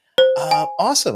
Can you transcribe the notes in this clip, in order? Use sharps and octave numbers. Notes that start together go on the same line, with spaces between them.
C5
G#5